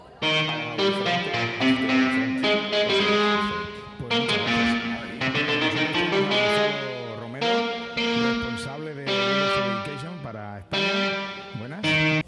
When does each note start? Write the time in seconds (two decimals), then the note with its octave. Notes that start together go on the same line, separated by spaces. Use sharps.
0.23 D#3
0.79 G3
1.06 F3
1.34 A#2
1.61 C3
1.89 C3
2.44 G#3
2.72 G#3
2.89 G3
3.00 G#3
4.11 A#3
4.29 G#3
4.47 A#2
5.21 C3
5.35 D3
5.49 D3
5.62 D#3
5.76 D#3
5.95 F3
6.12 G3
6.31 G#3
7.42 A#3
7.97 A#3
9.08 G3
10.73 G3
11.84 D#3